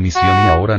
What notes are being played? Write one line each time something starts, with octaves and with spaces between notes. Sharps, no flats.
F#4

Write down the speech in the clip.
misión y ahora